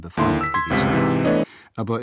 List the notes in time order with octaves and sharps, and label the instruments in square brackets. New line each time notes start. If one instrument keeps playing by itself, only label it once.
[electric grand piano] D#2 D3 E4 C6
E6 B6
C6 G#6 B6
G1 C#2 C3 B6
G#2 C3 E3
E3 A3 B3 D4 C#5 D#5